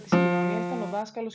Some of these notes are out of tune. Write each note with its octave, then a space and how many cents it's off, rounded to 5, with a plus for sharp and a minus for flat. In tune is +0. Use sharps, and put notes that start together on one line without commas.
F3 +15